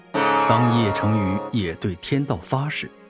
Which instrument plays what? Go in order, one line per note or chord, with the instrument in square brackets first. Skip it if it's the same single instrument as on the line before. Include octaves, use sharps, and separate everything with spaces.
[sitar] G#2 C#3 A4